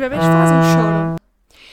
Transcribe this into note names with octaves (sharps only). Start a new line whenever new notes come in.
E3